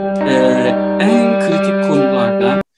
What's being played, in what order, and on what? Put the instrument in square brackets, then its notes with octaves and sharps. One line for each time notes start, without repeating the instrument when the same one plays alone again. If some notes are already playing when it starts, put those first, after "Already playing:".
Already playing: [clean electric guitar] G3
D#4
G3
G3
G3
G3
G3